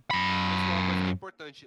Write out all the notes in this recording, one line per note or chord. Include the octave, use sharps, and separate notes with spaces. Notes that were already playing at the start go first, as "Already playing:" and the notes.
F#2 B5